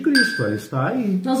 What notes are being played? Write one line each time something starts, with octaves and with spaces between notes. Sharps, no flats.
G6 G#6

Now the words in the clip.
Cristo, ela está aí. Nós